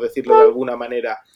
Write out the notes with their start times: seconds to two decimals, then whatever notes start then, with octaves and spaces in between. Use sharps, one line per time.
0.29 A4